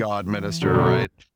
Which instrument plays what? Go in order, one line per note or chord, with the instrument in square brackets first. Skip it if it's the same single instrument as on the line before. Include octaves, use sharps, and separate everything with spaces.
[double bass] E3
[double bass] B2 [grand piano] D3 F#3
[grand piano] G3
F#3 A3